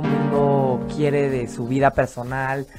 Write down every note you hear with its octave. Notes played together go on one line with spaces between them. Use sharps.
C#3 G3 A#3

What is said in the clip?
mundo quiere de su vida personal,